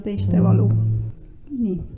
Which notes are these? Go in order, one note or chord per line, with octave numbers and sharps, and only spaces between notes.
G2
F3
A2